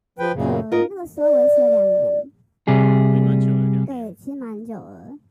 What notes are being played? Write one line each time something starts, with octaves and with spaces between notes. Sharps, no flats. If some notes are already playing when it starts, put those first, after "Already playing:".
F3 B4 G5
F#2 A#2 C#3
G#2 F4 A#4 D#5
D5
C3 G3 G#4